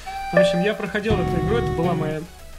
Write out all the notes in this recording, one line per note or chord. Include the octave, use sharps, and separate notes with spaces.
G5
D5
D1 C2 D#3 F#4
C#3 F#3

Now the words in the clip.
В общем, я проходил эту игру, это была моя